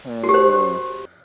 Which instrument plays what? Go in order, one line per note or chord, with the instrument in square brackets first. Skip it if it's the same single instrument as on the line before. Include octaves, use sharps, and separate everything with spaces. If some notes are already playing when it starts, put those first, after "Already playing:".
[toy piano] F#4
G4
C5